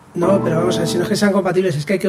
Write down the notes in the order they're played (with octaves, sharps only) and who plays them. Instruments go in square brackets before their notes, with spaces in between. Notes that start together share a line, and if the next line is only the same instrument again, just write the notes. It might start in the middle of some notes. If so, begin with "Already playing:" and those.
[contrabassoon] D#2 [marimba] B2 B5 [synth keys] G#3 A4 [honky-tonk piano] E4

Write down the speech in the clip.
No, pero vamos a ver, si no es que sean compatibles, es que hay que